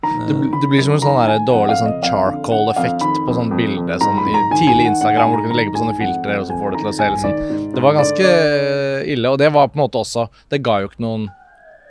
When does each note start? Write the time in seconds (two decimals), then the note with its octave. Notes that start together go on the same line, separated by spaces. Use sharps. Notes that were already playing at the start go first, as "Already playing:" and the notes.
0.03 D#3 A#5
0.28 D#3
0.53 D#3 B5
0.78 F#2
1.02 D#3 A#5
1.28 D#3 G#5
1.52 F2 F#5
1.69 F5
1.78 F2
1.86 D#5
2.02 F2 F5
2.26 D3
2.52 D3 F#5
2.76 F2 F5
3.01 D#3 B5
3.27 F2
3.51 F2
3.77 F2
4.01 G#2 A#5
4.18 B5
4.26 G#2
4.34 A#5
4.51 D#3 G#5
4.67 G#5
4.76 D#3
4.85 F#5
5.01 G#2 F#5
5.17 G#5
5.25 G#2
5.34 A#5
5.51 D#3 A#5
5.75 G#2 G#5
6.00 F2 F#5
6.25 F2
6.50 F2 G#5
6.74 D#3 A#5
6.99 G#2 G#5
7.24 D#3 D5
7.50 G#2
7.74 G#2
7.98 D3 D5
8.23 D3 D5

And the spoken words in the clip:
Det, det blir som en sånn der dårlig sånn charcoal-effekt på sånn bilde sånn i tidlig Instagram, hvor du kunne legge på sånne filtre, og så får det til å se litt sånn Det var ganske ille, og det var på en måte også Det ga jo ikke noen